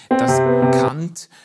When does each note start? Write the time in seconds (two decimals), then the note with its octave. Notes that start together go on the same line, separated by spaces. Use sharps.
0.11 C4
0.28 C3
0.46 B3
0.62 C3